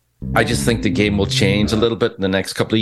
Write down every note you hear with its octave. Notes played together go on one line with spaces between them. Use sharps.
C2
D3
C#2
A1
C4
A#2
E2
C3
D2
D2